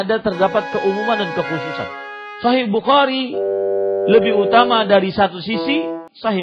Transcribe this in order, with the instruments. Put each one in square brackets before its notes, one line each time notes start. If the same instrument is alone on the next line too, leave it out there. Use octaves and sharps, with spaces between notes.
[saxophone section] C#4 B4 [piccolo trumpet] G#5
[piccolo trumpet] F5
G#4
[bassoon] G2
E3